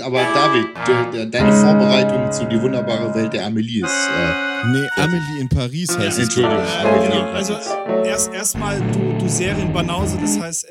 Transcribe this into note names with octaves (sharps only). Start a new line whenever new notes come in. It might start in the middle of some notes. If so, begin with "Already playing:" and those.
E4 G4 G#4 D5
E2 A#2
G#2 C#3 G#3 D#4
C#4 C5 F#5 D#6
A#5
F3
A1 A4 D5 E6
A3 C#4 F4 G#4 C5 G#5
G4 D5
F#3 A3
G1
A#2 D3 F#3 A3
E1 G2 D#3
F2 G#2 D#3
G#3 D4